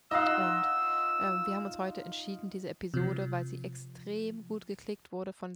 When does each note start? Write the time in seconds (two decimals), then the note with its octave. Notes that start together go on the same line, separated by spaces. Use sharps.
0.11 D#4 F4 D#5 F5 F#5 E6
2.94 C3 F3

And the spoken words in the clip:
Und ähm, wir haben uns heute entschieden, diese Episode, weil sie extrem gut geklickt wurde, von